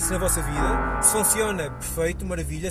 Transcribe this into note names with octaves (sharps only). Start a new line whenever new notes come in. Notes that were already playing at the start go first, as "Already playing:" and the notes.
Already playing: A#1 A2 E3 A3 E4
F1 E2 C3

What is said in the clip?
isso na vossa vida. Se funciona, perfeito, maravilha.